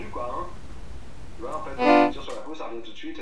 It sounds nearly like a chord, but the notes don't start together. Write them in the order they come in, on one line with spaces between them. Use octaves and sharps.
B3 D4 F4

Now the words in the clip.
Hein. Tu vois, en fait, tu tires sur la peau, ça revient tout de suite.